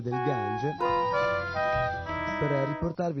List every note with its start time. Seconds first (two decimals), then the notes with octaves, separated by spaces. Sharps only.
0.12 F#4 G#5
0.80 F4 B4 A#5 D#6
1.13 F4 D5
1.55 D#5 G5
2.07 D#4 E4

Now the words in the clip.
del Gange per riportarvi